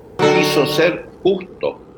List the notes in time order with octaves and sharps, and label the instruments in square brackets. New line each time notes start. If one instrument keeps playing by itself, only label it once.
[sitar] D3 F#4 A#4 [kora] F#3 A4